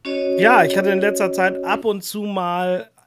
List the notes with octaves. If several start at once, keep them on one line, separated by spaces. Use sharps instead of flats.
C#4 F#4 C#5 D#5